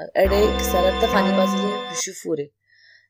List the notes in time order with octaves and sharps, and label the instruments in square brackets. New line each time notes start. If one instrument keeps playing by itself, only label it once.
[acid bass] C2 [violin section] B3 C5 A6
[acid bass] G3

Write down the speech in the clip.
ede kisaradda fani bazile bishu fure